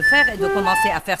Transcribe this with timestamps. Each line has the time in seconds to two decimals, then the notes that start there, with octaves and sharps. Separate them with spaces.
0.02 A6
0.39 G4
0.64 A5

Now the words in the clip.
faire et de commencer à faire